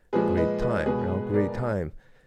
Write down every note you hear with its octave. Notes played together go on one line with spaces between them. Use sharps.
A#2 F3 G#3 G#4 B4
B4 D#5
B4 D#5
B2 G#3 G#4 B4
A#4 D5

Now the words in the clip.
great time. 然后 great time,